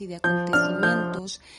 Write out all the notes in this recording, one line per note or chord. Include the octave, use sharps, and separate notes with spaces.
F3 G6
D4 F6
F3 G6